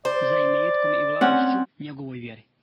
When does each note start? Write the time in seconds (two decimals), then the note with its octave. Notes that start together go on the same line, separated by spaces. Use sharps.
0.05 C5 D5
1.21 C4 C#4 F#5